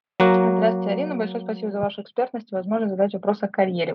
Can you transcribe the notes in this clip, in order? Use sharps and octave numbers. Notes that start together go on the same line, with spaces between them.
F#3 A#3 F#4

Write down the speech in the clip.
Здравствуйте, Арина. Большое спасибо за вашу экспертность и возможность задать вопрос о карьере.